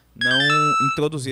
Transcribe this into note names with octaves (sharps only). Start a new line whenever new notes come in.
G#6
G6
A6
E6